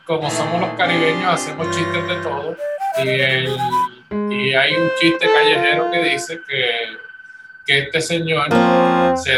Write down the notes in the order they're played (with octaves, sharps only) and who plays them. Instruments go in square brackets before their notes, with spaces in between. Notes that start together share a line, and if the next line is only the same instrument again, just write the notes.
[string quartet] A#2 D#3 E3 A3 G#4
C4 D4 F4 G4 G#4
G2 E3 F4 C#5 A#6
[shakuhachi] D5
G5
E5
D#5
C#5
G4
G#4
G#5
B5
[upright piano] G#3
[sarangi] C5
A4
F4
[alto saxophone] F3 [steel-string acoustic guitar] A#3 C#4 [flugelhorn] C4